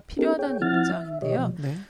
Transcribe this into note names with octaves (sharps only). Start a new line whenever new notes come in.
B3 C#4 D#4 G4 A4 A#4
G#4 C#5 G5
F3 C4 E4 F#5 F6 A6
E5
B2 G4 C#5 D#5
B2 F3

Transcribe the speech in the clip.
필요하다는 입장인데요. 네.